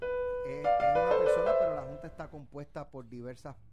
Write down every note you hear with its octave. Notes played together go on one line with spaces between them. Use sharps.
B4
D5 F5
D5 F5
B4 D5
A4 C5
B4 D5
C5 E5